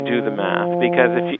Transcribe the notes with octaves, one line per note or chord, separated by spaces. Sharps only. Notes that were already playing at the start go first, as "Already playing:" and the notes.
Already playing: C#3
F3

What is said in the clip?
do the math, because if, you,